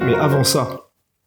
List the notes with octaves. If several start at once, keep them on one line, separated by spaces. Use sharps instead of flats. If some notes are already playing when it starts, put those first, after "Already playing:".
Already playing: F#2 C#3 F4 F#4
A#4
C#3 C5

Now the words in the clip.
Mais avant ça,